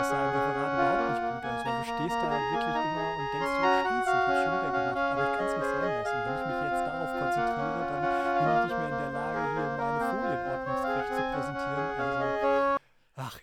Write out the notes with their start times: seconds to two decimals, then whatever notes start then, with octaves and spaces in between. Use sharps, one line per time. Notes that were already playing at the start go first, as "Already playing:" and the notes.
Already playing: C#4 F#5
0.10 G#4
0.33 C#4
0.54 C#4
0.77 F4
0.98 A#3
1.21 A#3
1.42 A#3 G#5
1.65 A#3 A#5
1.86 A#3 A#5
2.08 A#3 A#5
2.30 G#4 A#5
2.53 A#3 G#5
2.74 D#4 A#5
2.96 G#4
3.18 G#4
3.40 C#4 C6
3.63 F#4 A#5
3.84 F#4 F#5
4.06 F#4 F5
4.28 C#4
4.51 F#4
4.73 C#4 F5
4.95 C#4 F5
5.16 G#4 F5
5.38 C#4 D#5
5.60 G#4 C5
5.82 G#4 D#5
6.05 G#4 F5
6.26 C4
6.49 F4
6.71 C4
6.92 C4
7.14 F4
7.36 A#3 F#5
7.58 C#4
7.80 F4
8.02 C#4 F#5
8.24 F4
8.35 F5
8.45 A#3 D#5
8.55 F5
8.69 A#3 C5
8.90 A#3
9.12 A#3
9.34 G#4 A#4
9.56 A#3 C5
9.78 A#3 A#4
10.00 C4 C5
10.22 F4
10.44 C4
10.66 C4 C#5
10.83 G#4 F5
10.99 F#5
11.10 C4
11.16 G#5
11.32 C#4 F#5
11.54 C#4
11.76 G#4
11.98 C#4 F5
12.20 G#4 D#5
12.42 C#4 C#5